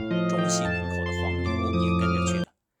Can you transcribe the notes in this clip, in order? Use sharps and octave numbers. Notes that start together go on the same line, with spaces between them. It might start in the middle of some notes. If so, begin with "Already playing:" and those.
Already playing: A2 F5
F3 D#5
F3 G5
F2 A5
F2
C6
F2
A2 D6
F3 D#6
A2 F6
F3 G6